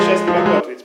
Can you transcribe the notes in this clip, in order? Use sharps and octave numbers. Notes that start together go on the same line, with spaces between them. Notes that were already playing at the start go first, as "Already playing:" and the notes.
Already playing: F3 G#3
F3
F#3
G#3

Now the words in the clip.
сейчас не могу ответить,